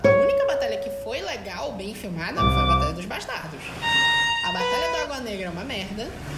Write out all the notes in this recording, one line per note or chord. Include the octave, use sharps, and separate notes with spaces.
C#5
C2 D6
A#5
B4